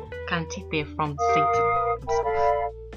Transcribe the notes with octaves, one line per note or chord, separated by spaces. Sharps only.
A#4 F5 D#6
A#4 E5 G5 B5
A4 D5 F5 B5